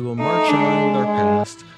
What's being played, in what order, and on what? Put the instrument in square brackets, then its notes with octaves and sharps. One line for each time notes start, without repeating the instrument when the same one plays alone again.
[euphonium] A3 [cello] D#4
[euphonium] G#3 [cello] D4
[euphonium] G#3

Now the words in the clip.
will march on with our past,